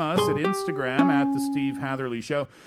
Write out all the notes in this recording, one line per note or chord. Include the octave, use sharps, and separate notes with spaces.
B1 G2 G#4 C6
G4
C#4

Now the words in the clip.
us at Instagram at The Steve Hatherly Show.